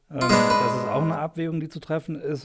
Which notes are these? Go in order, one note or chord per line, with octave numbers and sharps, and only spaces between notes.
F4
G#2 G#3 B3 D4 G#4
B4